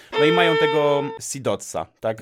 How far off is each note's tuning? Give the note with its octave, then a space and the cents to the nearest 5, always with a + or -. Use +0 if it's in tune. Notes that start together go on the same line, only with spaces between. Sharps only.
A4 +40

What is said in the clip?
No i mają tego Sidotsa, tak?